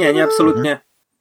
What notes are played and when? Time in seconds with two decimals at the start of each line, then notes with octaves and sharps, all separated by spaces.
0.04 A4
0.14 F#4
0.24 A4